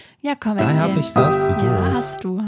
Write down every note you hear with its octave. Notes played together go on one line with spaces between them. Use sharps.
A2 C3 E4 E7
G1 G4 E5 D#6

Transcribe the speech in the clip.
Ja, komm, Da erzähl. habe ich das, wie Ja, doof. hast du.